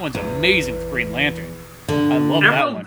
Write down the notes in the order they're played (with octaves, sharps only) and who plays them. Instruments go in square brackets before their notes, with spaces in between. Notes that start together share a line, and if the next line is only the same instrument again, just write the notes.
[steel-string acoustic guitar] E2
D3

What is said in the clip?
one's amazing with Green Lantern. I love that Emerald one.